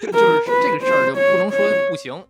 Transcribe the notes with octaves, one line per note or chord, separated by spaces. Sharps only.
A#4
B4
C5
C#5
C#5